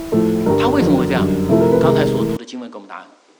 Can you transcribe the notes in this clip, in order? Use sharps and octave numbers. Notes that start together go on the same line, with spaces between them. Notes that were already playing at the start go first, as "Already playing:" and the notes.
Already playing: E4
A2 F3 A3
G2 D3 G3 A#4
F2 D3 F#3
F#2 D3 G3
C3 F3 A3 E4
A#4
B4
C3 D#3 G#3 A#4
E3 A3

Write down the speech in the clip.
他为什么会这样？我们刚才所读的经文给我们答案。